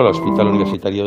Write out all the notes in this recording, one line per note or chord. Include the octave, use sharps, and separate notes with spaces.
E3 C6
G3 B5
B5
D4
C6